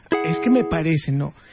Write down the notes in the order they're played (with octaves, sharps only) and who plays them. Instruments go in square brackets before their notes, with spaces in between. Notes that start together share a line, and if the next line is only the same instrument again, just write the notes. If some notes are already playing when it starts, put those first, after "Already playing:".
[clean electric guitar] E4 G#4 F#5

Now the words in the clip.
es que me parece, no.